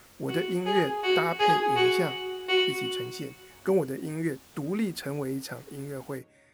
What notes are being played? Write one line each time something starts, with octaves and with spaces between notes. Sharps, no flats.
F#4
G#4
F#4
G#4
F#4
F#4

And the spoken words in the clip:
我的音乐搭配影像一起呈现。跟我的音乐独立成为一场音乐会，